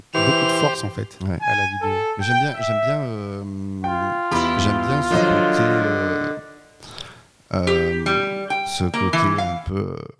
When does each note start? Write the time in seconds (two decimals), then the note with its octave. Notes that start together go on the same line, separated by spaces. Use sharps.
0.15 E3 G4 C5 F7
1.41 G#5
1.81 A4
2.20 G5
2.54 E5
3.84 F4 G5
4.31 E2 E4 G4 B5
5.11 D3 D#3 F3 F#3 C5 D#5
7.67 G4
8.06 G3
8.50 G5
8.94 A#3
9.13 E3
9.38 F5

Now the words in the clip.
beaucoup de force en fait Ouais. à la vidéo. Mais j'aime bien, j'aime bien, euh, j'aime bien ce côté, ce côté un peu,